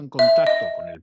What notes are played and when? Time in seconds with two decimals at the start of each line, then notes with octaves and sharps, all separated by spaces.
0.19 E5
0.47 D#5